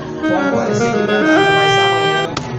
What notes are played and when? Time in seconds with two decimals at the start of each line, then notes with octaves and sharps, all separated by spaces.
0.22 D#4
0.37 C#4
0.51 A#3
0.66 G#3
0.79 A#3
0.93 G#3
1.07 G#3
1.22 D#4
1.37 G4